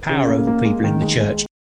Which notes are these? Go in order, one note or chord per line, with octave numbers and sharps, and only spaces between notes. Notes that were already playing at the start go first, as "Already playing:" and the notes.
C#3
A#3
A#3
G#3
D#3
G#3
G#3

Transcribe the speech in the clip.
power over people in the church.